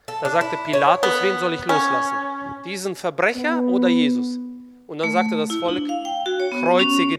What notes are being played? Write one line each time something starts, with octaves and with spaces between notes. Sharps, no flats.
A4
D4
E4
C#5
B3
C#4
B3
A3
E4
D4
F5
G5
F#4
C#5
B3
C#4